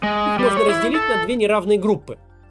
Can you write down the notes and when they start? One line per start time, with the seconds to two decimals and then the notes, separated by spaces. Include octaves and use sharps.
0.03 G#3
0.39 G3
0.57 C#5
0.69 E4
0.95 A4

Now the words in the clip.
Их можно разделить на две неравные группы.